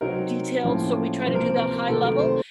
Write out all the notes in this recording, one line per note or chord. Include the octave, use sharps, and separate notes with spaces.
C3 F#3 C4 D#4 A#4
A2 F3 A#3 C#4 F4
C3 F3 A#3 C5
A#4
C5
A#4
C3 D#3 F#3 A3 A4
A#4
C5